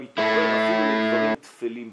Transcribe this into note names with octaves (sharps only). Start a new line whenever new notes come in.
A3 E4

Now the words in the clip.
מתעורר אפילו לדברים תפלים,